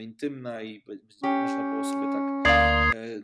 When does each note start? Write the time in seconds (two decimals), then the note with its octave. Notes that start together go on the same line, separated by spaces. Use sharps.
1.23 C#4 G4
2.45 D2 A#3 D5 F5 C6 D#6 G#6 C7